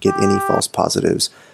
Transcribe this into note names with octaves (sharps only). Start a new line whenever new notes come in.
G4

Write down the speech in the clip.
get any false positives,